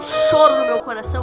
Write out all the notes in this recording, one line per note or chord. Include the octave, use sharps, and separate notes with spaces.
D#5